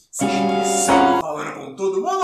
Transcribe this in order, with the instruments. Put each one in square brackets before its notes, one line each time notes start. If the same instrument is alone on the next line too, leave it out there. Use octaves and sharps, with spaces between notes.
[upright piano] G3 [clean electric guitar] C#4 F#4 G#4 [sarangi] F5
[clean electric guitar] C4 G#4 C5 [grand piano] C#4 F#5 [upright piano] F4 A#5 B5